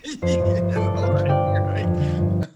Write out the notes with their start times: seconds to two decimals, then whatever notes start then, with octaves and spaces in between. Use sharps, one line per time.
0.22 F2 C5
0.40 G1
0.58 G1
0.75 G1 A4 D5
0.93 G1
1.02 C5 F5
1.11 D3
1.29 D3 D5 G5
1.46 G1
1.64 G1
1.82 F2
1.99 D3
2.17 G1